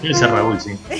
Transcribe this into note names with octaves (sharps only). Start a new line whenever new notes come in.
F4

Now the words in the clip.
Debe ser Raúl, sí.